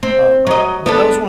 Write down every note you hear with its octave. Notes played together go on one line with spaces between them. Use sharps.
C4
F#3 D#5
B3 D4 A4